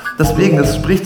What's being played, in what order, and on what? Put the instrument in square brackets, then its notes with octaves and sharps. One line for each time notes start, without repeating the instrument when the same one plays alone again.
[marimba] D6 F#6 G#6
[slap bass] F#1 [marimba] F5 G#5
[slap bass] D3 F3 [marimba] D#4 G#4 B4
[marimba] C5 F5
[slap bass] F#1 G#2 D#3 [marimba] E5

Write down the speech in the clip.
Deswegen, es spricht